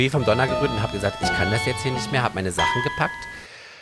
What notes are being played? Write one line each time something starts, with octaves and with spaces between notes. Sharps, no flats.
F2 E5 A5
B1 D#5
A#1 A2 A4 F#5 C#6
F#2 A2
A#2 G#3 A#3 F#4
A#5 B5 G#6 B6 G7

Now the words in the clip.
Wie vom Donner gerührt und habe gesagt, ich kann das jetzt hier nicht mehr, habe meine Sachen gepackt